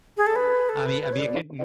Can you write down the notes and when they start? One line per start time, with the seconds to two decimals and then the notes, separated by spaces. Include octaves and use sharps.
0.17 G#4
0.27 A4
0.36 B4
0.69 A4
0.86 B4
1.02 B4
1.12 C#5
1.18 D5